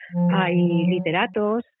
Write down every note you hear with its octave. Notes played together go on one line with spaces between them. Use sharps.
F3
E3
F3
F3
F#3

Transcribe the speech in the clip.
hay literatos,